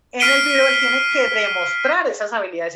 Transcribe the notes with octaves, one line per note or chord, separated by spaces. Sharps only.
F6 B6 C7 D7 D#7 G7